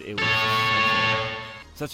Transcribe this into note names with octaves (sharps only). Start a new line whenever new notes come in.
A4 C#5